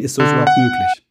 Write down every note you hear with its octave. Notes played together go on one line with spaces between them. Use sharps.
D3
F#5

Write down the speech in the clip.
Ist das überhaupt möglich?